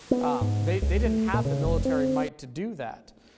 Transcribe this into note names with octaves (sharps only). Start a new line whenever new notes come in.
B3
G#2
C#2
A3
A#2
C#3
F1
C4